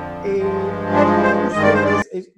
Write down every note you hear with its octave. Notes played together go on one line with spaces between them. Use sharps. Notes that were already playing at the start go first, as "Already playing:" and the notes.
Already playing: F2 D3 F3
G2 F3 G#3
D4
C5
G2 D#3 G#3 D#5
D5
C5
D5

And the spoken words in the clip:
Eh, ¿Cómo ven ustedes?